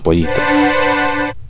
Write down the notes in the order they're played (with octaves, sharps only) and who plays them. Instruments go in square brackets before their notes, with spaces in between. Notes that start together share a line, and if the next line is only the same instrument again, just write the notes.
[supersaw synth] D4 B4 C5 F#5 A5